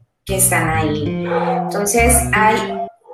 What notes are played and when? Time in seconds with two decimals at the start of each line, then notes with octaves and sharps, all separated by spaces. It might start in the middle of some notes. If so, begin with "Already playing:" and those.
0.29 B1
0.74 G#2
1.06 F3
1.99 C#2
2.17 B2
2.36 G3